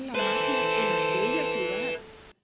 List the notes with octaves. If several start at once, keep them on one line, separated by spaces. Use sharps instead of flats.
A4 B4 C5 E5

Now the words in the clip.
la magia en aquella ciudad